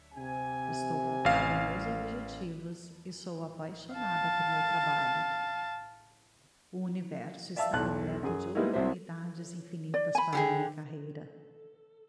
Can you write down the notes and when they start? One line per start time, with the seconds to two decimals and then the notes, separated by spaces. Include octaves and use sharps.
0.15 C3 G#5
1.25 A1 F5
3.95 F5 A5
7.56 D5 E5 F5 A5 E6
7.73 B1 E2 A5 F#6
8.23 F#2 G#4
8.55 G3 G#3 A#3 B3 D#4 E4
8.73 C2 C3 F#3 C5 E5
9.94 D5
10.15 G#5 B5
10.33 D3 G4 G#4